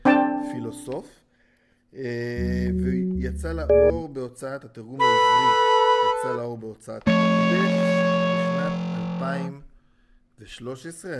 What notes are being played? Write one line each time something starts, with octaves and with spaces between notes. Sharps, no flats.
C4 D4 G5 A5
D#2 F#3
D2
A#2 G#4 D5
A4 B4 B5
F3 A3 C#5